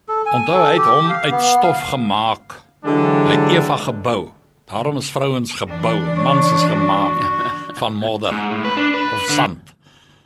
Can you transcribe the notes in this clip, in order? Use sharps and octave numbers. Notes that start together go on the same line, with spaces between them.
A4
G#5
A4
G4
F5
B3
F5
D3 E3 F#3 G#3 D4 G4
E3 D4
C#5
F#4
G#2
A2
B4
D4
B4
D3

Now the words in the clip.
Onthou hy het hom uit stof gemaak. Hy het Eva gebou. Daarom is vrouens gebou en mans is gemaak ja. van modder of sand.